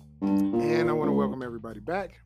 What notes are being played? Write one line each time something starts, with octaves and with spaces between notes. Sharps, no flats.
G2
A#2
C#2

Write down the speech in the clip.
I want to welcome everybody back.